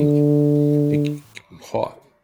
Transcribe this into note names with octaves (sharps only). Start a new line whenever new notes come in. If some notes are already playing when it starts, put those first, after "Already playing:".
Already playing: D3